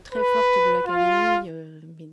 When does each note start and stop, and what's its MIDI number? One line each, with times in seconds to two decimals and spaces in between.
0.13 0.79 71
0.85 1.37 65